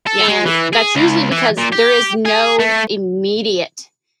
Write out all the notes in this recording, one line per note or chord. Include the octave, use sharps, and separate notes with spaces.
A4
G#3
E3
G#4
C#2
E3
A#2
G4
G#4
A3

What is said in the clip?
Yeah. And that's usually because there is no immediate